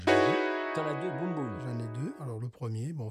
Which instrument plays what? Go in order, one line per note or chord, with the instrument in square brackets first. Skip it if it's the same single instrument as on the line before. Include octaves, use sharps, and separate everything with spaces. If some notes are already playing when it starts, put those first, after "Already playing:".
[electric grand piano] D#4 E4 F#4 G#4 B4 C#5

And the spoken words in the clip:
j'en ai deux. T'en as deux, boum boum. J'en ai deux. Alors, le premier, bon,